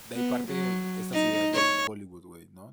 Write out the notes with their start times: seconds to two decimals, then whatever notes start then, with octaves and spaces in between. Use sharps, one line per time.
0.15 B3
0.48 F#3
1.12 D#4
1.53 C#5